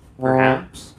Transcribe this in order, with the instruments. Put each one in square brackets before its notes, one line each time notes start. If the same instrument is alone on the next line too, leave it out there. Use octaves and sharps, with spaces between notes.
[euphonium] C3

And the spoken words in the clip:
Perhaps.